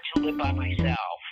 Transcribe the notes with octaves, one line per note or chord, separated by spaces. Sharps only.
D4
F2
E2 E3